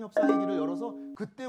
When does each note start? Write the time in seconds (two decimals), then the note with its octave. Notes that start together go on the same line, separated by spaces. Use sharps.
0.17 D#5
0.23 C#4
0.29 G#4